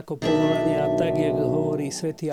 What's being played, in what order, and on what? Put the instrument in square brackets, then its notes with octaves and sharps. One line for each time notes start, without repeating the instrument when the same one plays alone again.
[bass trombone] B1 [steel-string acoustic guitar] D#3 D4 E5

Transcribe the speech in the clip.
ako povolanie a tak, jak hovorí svätý